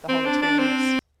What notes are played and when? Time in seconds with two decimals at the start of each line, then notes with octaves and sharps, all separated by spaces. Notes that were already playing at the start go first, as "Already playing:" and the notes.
0.08 C4
0.25 D4
0.42 D4
0.59 C4